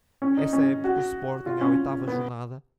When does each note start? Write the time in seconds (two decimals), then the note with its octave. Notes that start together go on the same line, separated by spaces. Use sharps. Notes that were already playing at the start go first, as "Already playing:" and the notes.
0.22 C#4
0.37 D#4
0.53 C#4
0.84 F#4
1.46 F4
1.61 C#4
2.08 B3